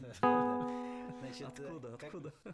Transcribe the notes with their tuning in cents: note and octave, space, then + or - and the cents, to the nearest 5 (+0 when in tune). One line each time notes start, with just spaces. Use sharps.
B3 +0 G#4 +0